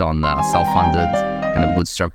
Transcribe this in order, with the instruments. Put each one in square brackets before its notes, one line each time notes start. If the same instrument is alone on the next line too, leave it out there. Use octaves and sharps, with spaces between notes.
[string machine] D#2 D#3 G3 C4 [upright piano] C6
[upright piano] G#5
G5
A#5
G#5
G5
F5
D5
[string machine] F3 C4 D#4 A#4 [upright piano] D#5
[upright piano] F5